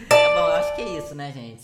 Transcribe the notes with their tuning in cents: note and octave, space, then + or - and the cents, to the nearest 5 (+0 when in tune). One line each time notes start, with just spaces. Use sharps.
D5 +5 A5 +0